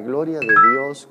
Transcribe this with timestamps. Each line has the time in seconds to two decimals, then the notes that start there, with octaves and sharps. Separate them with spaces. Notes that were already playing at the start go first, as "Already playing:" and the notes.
0.42 E7
0.49 G#6
0.56 E6
0.64 B6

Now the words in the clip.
gloria de Dios